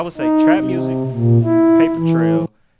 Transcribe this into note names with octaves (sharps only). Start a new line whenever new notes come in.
D#4
C3
A#2
E4
E3